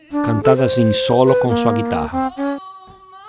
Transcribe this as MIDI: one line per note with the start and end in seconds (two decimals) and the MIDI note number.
0.12 0.40 62
0.43 0.56 69
0.56 1.18 72
1.25 1.48 71
1.48 2.06 58
2.12 2.27 60
2.37 2.52 61